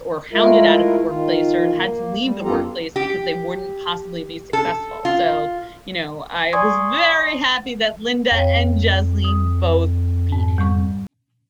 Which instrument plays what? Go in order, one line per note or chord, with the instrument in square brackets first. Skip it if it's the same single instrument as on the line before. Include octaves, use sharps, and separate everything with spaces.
[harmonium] G#3 A3 E4 F4 A#4
D#3 F4
A#3
G3
F#2 B3 F4 G4 A4 A#5
[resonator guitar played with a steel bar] G4
A4
F4
[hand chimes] D5 G#5 C6 C#6 D#6 G#6
[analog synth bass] F2 [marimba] C#5 F5 G5
[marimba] D#6
G#2
G3 C#6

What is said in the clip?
or hounded out of the workplace or had to leave the workplace because they wouldn't possibly be successful? So, you know, I was very happy that Linda and Jaslin both beat him.